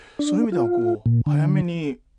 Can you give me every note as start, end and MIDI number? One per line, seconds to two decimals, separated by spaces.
0.19 0.45 62
0.52 0.95 65
1.06 1.21 46
1.26 1.61 50